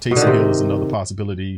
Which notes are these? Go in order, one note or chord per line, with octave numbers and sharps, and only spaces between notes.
B2
D3
D#3
C3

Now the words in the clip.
Taysom Hill is another possibility.